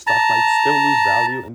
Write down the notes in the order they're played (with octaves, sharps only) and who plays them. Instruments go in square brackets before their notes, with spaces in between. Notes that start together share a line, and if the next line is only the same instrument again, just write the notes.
[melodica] A5 A#5